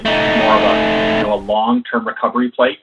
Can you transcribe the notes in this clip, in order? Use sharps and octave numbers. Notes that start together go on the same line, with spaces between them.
A3 D#4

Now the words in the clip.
It's more of a, you know, a long-term recovery play.